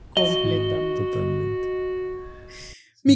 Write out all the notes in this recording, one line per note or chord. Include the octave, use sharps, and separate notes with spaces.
F#4 D#5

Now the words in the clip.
completamente. totalmente. Mi